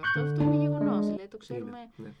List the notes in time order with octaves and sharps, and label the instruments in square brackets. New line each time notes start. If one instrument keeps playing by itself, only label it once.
[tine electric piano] C#6 F#6 G6
D3
[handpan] D4
[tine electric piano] G#3